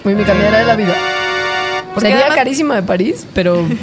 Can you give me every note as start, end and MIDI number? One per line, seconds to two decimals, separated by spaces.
0.12 0.75 39
0.12 0.75 46
0.12 0.75 72
0.12 0.75 73
0.12 0.75 77
0.78 1.79 66
0.78 1.79 74
0.78 1.79 77
0.78 1.79 78
0.78 1.79 82
1.80 2.31 66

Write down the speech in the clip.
Muy me cambiará la vida. Porque Sería además- carísima de París, pero